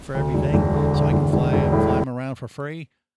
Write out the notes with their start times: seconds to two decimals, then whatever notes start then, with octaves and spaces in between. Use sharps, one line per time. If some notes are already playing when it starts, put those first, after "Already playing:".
0.15 D2
0.34 E1
0.54 E1
0.74 D3
0.94 D3
1.13 E1
1.33 E1
1.53 E1
1.72 A2